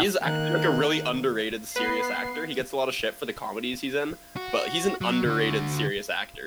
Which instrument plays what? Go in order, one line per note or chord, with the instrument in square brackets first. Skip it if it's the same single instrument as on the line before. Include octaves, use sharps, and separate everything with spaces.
[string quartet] D#3 A#3 F#6
[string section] B3 C7 [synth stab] B4
[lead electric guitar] F#4
F#3
D3 F#4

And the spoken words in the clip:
he's actually like a really underrated serious actor. He gets a lot of shit for the comedies he's in, but he's an underrated serious actor.